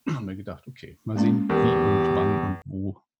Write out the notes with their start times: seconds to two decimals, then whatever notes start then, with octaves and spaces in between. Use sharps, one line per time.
1.16 G#3 A#3 C#4
1.50 E2 G4 A#4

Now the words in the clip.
Haben mir gedacht, okay, mal sehen, wie und wann und wo